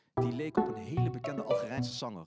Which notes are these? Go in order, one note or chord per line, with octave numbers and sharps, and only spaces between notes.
B2 E4 G4
A3 F#4 A4
B2 F#4
C#5 E5
A3
B4 D5
B2